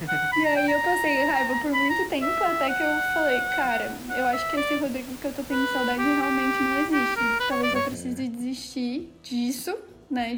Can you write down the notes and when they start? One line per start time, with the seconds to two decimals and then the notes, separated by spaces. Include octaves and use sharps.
0.08 F#5
0.32 B5
0.45 A#5
0.56 G5
0.69 A#5
1.73 B5
1.90 A#5
2.22 E5
2.69 F#5
4.10 F#5
4.33 E5
4.57 D5
5.51 B4
5.98 G4
6.22 G4
6.93 G4
7.16 A#4
7.40 B4
7.51 C#5
7.63 D5
7.75 C#5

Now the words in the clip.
e aí eu passei raiva por muito tempo, até que eu falei, cara, eu acho que esse Rodrigo que eu tô tendo saudade realmente não existe. Talvez eu precise desistir disso né?